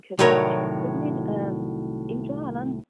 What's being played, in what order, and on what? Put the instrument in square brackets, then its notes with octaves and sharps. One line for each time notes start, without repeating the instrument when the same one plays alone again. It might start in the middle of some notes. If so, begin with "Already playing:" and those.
[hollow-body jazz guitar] C2 A2 D#3 F#3 A#4 C#5